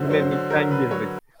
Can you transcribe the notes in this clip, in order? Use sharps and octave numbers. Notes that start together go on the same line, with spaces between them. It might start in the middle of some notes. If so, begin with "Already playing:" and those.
Already playing: D3 F#3 C5
F#3 C5
D3
F#3 A#4
D3 B4
F#3 C#5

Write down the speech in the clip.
Yine. Nick'ten girdik.